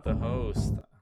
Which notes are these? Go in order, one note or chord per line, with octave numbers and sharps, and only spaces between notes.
D1 G#1 C#2 A3
D#2 G#2
F1
A1 D2 G#2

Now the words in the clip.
the host.